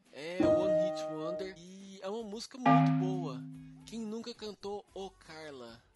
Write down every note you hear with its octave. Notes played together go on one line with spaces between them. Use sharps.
D#3 D#5
D#3 C4 F5 G#5